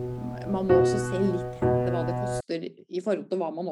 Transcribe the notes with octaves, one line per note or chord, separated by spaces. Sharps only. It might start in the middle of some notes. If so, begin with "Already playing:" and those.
Already playing: B2
B2 F#4
B2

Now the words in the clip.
man må også se litt hen til hva det koster i forhold til hva man